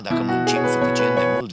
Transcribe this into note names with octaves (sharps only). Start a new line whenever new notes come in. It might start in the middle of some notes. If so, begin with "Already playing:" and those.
B2 E4
F#4
G#4
C#5
B4
B2 C#5
B4
C#5